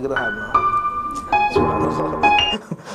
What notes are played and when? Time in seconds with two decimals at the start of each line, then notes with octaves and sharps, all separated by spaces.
0.16 F#6
0.54 D6
1.32 G#5
1.55 D#2
2.23 G#5
2.39 F7